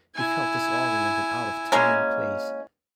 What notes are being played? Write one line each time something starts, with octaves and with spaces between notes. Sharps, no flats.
E4 G#5
G#3 A#3 C#4